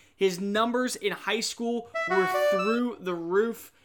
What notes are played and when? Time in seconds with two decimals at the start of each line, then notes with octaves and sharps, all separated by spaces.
1.95 E5
2.10 F#4
2.34 D5
2.59 E6